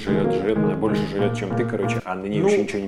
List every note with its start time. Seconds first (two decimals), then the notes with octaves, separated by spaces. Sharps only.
0.08 D#3 G#3
0.24 F#3 A#3
0.56 D#3 G#3
0.87 D#3 G#3
1.19 A#2
1.50 A#2
1.83 A#2